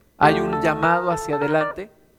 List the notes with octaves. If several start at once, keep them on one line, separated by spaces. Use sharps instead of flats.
D2 D3 A3 G4
A4
A#4
A4
A4
A#4
D5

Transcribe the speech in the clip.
Hay un llamado hacia adelante,